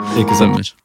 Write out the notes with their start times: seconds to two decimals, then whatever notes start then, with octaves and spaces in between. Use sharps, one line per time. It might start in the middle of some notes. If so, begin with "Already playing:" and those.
Already playing: G#2 C#6
0.10 E3 A#3
0.28 G#2 A#5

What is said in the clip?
Ikke sant? stemmer.